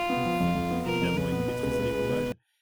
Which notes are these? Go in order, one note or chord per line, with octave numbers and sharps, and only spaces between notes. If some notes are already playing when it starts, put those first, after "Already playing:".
Already playing: F4
B3
F3
F2
F2
B3
F3 A#4
F2
F2 B4
B3
B2
C#2
C#2
G#3
B2